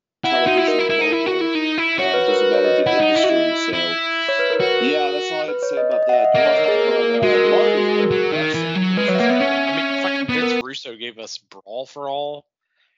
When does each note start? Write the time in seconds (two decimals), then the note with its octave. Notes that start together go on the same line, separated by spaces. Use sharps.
0.24 E4 F#5
0.35 E5
0.46 D#4 F#4
0.57 E4
0.67 D#4 A#4
0.79 E4
0.90 E4
1.01 D#4
1.12 E4
1.26 F#4
1.41 E4
1.55 D#4
1.78 E4
1.99 F#4 C#5
2.14 B4
2.28 A#4
2.43 B4
2.54 C#5
2.64 D#5
2.86 E4 F#5
2.97 D#5
3.00 D#4
3.08 D#5
3.16 E4
3.19 E5
3.23 F#4
3.29 E4
3.73 E4
4.29 C#5
4.39 B4
4.50 A#4
4.60 F#4
5.48 B4
5.63 C#5
5.77 D#5
5.92 D#5
6.03 D#5
6.09 F#5
6.13 E5
6.25 D#5
6.35 A#3 D#5
6.46 C#5
6.57 A#4
6.68 G#4
6.79 A#4
7.01 A#4
7.23 G#3 F#4
7.35 A#4
7.45 G#4
7.66 G#4
7.78 F#4
7.88 G#4
7.99 A#4
8.11 F#3
8.31 D#3
8.54 E3
8.75 F#3
8.97 G#3 B4
9.08 F#3 C#5
9.15 E5
9.19 A#3 F#5
9.30 B3 E5
9.41 C#4
10.29 B3
10.42 A#4